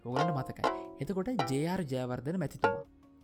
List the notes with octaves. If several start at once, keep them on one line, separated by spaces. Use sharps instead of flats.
D#3 F3 C5
F#3 E4 C5
E3 G4
A#4 C#5 A5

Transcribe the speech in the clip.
ඕගලන්ට මතකයි. එතකොට ජR ජයවර්ධන මැතිතුමා.